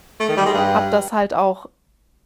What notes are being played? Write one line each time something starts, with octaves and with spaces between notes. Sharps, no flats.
A3
D#3
G3
G#3
G2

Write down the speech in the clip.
habe das halt auch